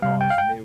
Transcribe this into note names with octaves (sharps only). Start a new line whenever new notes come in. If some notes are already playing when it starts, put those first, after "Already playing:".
C3 G3 F5
G5
F5
G5